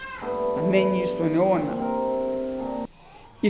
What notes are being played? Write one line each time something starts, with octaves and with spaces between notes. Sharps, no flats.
G2 A3 B3
G2 B4 G#5
A#2 C4
C3 C4 A#4
A#2 D4 A#5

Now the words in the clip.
Θα μένει στον αιώνα. Οι